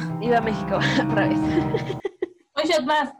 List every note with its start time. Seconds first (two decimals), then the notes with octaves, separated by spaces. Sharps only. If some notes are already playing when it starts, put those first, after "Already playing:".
Already playing: E3 D#4
0.09 C3
0.25 C2
0.43 C#2 C#4
0.59 E3
0.76 C#3 D#4
0.93 C#2
1.09 E1 D#4
1.26 C#3
1.42 D#2
1.59 E1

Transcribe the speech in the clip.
Iba a México otra vez. Un shot más.